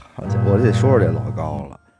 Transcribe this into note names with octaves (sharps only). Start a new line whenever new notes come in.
G2 A#2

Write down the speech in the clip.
好家伙，我得说说这老高了，